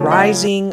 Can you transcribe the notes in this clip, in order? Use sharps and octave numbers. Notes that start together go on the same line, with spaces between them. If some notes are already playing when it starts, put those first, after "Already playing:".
Already playing: C#3 F3 A3 C#4
D#5 F#5